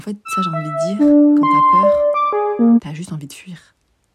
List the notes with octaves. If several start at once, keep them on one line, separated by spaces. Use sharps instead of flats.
E6
E5
D4
C6
D5
D6
G#4
A#3